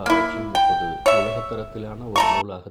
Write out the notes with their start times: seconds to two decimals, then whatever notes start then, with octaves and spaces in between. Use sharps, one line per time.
0.06 A#3 E4
0.55 G5
1.06 C#5 E5
2.16 A3 A#5 C#6